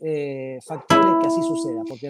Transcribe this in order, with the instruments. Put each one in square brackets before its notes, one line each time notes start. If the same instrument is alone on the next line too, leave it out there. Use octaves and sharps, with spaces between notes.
[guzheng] E4